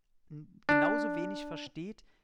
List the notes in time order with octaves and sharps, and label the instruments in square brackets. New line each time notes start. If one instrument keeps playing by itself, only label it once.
[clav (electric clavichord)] D4